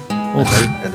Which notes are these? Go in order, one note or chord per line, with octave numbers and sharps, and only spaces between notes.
G#3
G5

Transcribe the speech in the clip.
Uf,